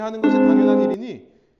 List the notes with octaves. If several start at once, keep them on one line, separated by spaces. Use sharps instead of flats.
G#3 C4 D4